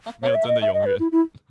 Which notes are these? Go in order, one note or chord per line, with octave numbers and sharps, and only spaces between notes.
C#5
E5
D#5
E5
D#5
B4
E4
E4